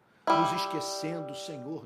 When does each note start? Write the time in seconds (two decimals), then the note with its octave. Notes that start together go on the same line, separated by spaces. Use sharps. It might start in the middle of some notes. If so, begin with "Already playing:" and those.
0.27 G3 E4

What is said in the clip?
nos esquecendo, Senhor,